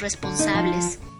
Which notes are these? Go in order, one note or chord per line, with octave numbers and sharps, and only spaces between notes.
D3
D#4
F3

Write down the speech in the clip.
responsables.